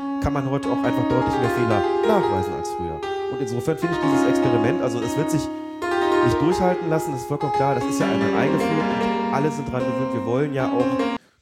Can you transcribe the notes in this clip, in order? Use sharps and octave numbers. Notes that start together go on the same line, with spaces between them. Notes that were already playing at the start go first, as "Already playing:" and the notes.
Already playing: C#4
C#4
D#4
A#4
G#4
G4
F4
F4
G4
G#4
A#4
G#4
G4
F4
D#4
C#4
F4
D#4
C#4
D#4
F4
G4
D#4
F4
G4
A#4
G#4
G#4
G#4
C#4
G3
G3
A#3
C4
A#3
G#3
G3
G3
A#3
C4
C#4
C4
A#3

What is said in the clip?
kann man heute auch einfach deutlich mehr Fehler nachweisen als früher. Und insofern finde ich dieses Experiment, also es wird sich nicht durchhalten lassen, das ist vollkommen klar, das ist ja einmal eingeführt und alle sind dran gewöhnt. Wir wollen ja auch